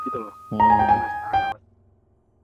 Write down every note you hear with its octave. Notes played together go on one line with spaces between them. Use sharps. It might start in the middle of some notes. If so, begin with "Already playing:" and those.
Already playing: D#6
A#5
G#5
G5
G#5
G5